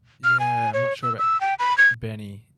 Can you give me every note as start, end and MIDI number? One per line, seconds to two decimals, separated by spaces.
0.24 0.38 89
0.40 0.70 80
0.73 0.94 73
1.03 1.13 88
1.18 1.40 88
1.41 1.54 79
1.59 1.76 83
1.78 1.88 92